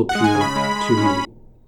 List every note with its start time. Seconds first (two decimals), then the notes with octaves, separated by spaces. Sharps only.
0.09 F#5
0.15 G#3
0.24 G#5
0.35 C#3
0.41 B5
0.56 G#3
0.76 G#3
0.97 C#4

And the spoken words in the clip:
appeared to me.